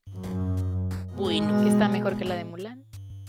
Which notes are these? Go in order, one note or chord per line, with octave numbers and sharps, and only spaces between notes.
F#2
B2 G#3